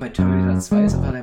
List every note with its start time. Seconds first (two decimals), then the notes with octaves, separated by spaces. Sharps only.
0.19 F#2
0.71 G#3
0.87 F1